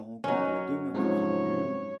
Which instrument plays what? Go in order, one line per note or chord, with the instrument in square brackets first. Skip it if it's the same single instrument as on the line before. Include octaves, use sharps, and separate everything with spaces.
[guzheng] F#2 D#4 [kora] F#3 C#4
[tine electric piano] G#2 C3 F3 [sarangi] C#5